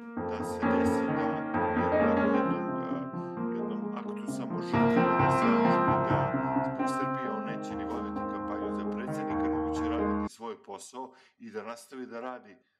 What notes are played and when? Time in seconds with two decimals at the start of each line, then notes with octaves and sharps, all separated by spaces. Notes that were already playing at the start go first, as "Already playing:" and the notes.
Already playing: A#3
0.17 F2
0.40 F2
0.62 F2 A#3 C#4
0.85 F2
1.08 D#3
1.31 D#3
1.54 F2
1.77 F2
1.92 D#4
1.99 G#3 A#3 C#4
2.16 A#3 C#4
2.22 G#3
2.34 C4
2.45 F3
2.51 C4
2.68 C3
2.91 C3
3.13 F3
3.37 F3 A#3
3.59 G#3
3.82 G#3
4.05 G#3
4.28 C3
4.50 F3
4.73 C2 A#3
4.96 F3 C4
5.19 C2 C4
5.42 G#3 A#3
5.65 F3 C4
5.87 C2 C4
6.10 C2
6.34 C3
6.56 C3
6.79 C3 C4
7.01 C3
7.25 G#3
7.47 D#3
7.70 D#2
7.93 G#3
8.16 D#2 C4
8.38 D#2
8.62 G#3
8.85 G#3
9.08 D#3
9.30 D#2
9.53 D#2
9.76 D#2
9.98 G#3